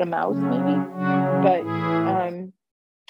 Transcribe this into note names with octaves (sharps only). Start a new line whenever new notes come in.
C#3 F#3 A3 C#4
C#3 F#3 D4 F#4
A2 E3 E4 G#4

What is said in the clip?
A mouse, maybe? Mhm. But um,